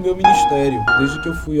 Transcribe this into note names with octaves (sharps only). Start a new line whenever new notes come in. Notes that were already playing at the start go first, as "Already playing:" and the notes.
G#5
F6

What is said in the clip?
meu ministério, desde que eu fui